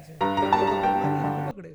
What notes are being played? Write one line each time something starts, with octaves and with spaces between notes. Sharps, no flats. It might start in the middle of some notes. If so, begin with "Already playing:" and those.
G2 A#5
A#5
G3
A5
G3
A#5
G2 G5
D3
D3